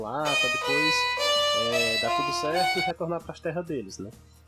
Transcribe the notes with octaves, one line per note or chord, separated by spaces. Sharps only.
D#5
B4
D5
E5
F4
F#5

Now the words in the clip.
lá, para depois é, dar tudo certo e retornar para as terras deles, né?